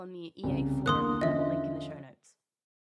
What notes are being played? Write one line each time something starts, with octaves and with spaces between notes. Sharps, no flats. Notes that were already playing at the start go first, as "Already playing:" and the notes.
C2 C#3
E2 D3 A#3 C6 D#6 F#6
D3 F3 C#4 D#5 E5